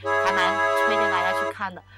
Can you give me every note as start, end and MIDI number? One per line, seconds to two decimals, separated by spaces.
0.05 1.49 64
0.05 1.49 68
0.05 1.49 73